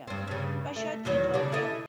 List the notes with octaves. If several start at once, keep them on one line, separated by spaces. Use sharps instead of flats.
G2 C4
G2 C#3
A3
E2 D#3 F#3
C#3 G3 D4
E4 A4 D#5